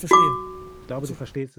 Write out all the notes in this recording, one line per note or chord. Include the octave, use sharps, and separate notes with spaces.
F#4 D6